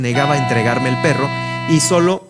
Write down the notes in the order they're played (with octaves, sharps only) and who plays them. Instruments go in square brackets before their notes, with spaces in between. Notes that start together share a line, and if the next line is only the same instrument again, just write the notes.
[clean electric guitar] B1 F#5 [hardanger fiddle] E4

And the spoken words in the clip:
negaba a entregarme el perro y solo